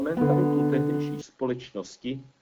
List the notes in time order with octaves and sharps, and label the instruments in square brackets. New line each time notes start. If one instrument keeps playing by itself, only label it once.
[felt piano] D3 B3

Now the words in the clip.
mentalitu tehdejší společnosti,